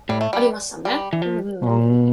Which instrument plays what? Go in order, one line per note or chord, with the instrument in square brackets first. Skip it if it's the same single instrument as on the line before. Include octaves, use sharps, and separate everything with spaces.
[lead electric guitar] A2 [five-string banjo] G3
[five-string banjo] A3
G3
G3
[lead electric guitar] E3
F3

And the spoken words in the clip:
ありましたね。うんうんううん。